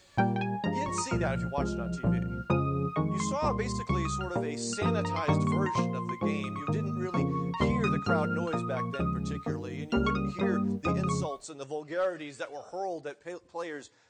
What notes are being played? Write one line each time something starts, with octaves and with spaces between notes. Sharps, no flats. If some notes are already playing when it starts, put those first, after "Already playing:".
A#2 G3 A#3 G5
G5
G#5
G2 F3 G#3 A#5
C#6
D#6
C2 A#2 F3 F6
C2 C3 F3 G#3
C2 A#2 F3
F2 C#3 F3 G#3 D#6
F2 D#3 G#3 C#6
C6
C2 A#2 G3 A#3
C#2 C#3 G3 C#6
D#6
F6
A#2 G3 A#3
F6
G2 F3 A#3 D#6
A#5
C6
G2 D#3 G3 A#3 C#6
C#6
C6
A#5
A#2 F3 A#3 C6
C6
G#2 F3 G#3 C#6
D#6
C#6
G#2 D#3 A#3 D#6
F2 C#3 F3 A#3 C#6
A#5
D#2 C#3 G3 A#3 C6
D#6
G#2 F3 A#3 F6
F6
A#2 F3 A#3 D#6
C#6
F6
D#2 C#3 F3 G#3 D#6
G2 D#3 A#3
C#2 C#3 G3 A#3 F6
C#6
D#6
G2 G3 A#3 D#6
F2 C#3 F3 G#3 D#6
D#6
C#6